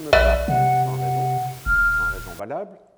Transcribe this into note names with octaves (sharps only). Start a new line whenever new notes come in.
A#1 B4 D5 E5
C3 F#5
F#5
D#1 F6